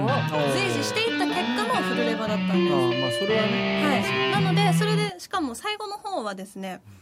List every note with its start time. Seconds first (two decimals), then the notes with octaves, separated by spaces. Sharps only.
0.08 D#3
0.34 B4 C#5
1.07 D4
1.30 A4 F5
1.74 F#3
1.94 D4 D5
2.27 F#3
2.53 F4
2.91 D5
3.29 G3 E5
4.04 G4 C6
4.34 D2 E3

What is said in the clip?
おー。随時していった結果のフルレバだったんです、ああまあそれはねはい。なのでそれでしかも最後の方はですね